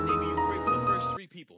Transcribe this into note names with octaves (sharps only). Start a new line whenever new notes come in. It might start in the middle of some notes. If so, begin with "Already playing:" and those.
Already playing: E2 D#3 G#3 E6
D#6
A#5
B2 A#3 D#6
D#6